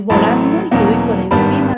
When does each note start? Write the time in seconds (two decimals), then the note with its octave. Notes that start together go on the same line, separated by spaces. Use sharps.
0.10 A1 A2 F#3 A3 C4 A5 B5
0.71 E2 B2 F#3 A#3 C#4
1.31 G#1 G2 D#3 G3 B3 A5 B5